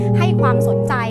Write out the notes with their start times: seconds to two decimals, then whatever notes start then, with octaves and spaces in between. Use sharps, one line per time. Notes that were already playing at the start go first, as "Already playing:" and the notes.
Already playing: A#2 G3 G#4
0.38 A#4 C#5